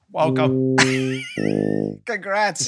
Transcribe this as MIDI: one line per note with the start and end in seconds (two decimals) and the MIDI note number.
0.23 1.15 48
1.37 1.89 32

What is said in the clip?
Welcome. Congrats.